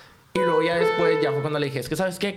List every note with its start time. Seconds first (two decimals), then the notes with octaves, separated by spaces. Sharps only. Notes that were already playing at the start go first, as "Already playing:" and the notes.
0.36 B4
0.78 A4